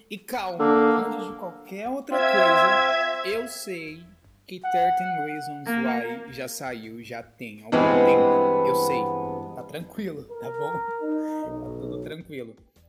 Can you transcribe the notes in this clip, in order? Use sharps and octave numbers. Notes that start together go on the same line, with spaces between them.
D3 A#3
C4 F4 E5 G#6
F#5
A#3
G2 E3 G#3 B3 C4
A#4
D#4
B1